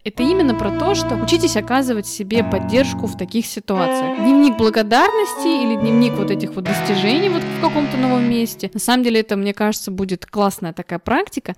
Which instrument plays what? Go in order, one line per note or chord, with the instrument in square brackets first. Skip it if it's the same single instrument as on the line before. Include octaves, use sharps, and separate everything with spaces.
[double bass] A#1 E4
[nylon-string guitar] F#2 A#2
[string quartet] C4
E4
[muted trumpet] B3 [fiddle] A4 A#5
[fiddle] C#4 A5 [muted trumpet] C#5
[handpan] D3 A#3 [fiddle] B3 D5
[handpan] D#4
[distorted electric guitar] C#2 [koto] E3 F#4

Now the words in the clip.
Это именно про то, что учитесь оказывать себе поддержку в таких ситуациях. Дневник благодарности или дневник вот этих вот достижений вот в каком-то новом месте. На самом деле это, мне кажется, будет классная такая практика.